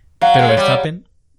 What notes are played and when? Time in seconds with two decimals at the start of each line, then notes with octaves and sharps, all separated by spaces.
0.21 F#3 F5
0.39 G#3
0.49 C#5
0.57 G3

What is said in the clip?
pero Verstappen